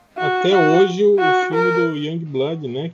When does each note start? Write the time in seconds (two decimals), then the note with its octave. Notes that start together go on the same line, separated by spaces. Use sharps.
0.18 F#4
0.53 F#4
1.19 F#4
1.54 A#4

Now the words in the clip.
até hoje o filme do Young Blood, né?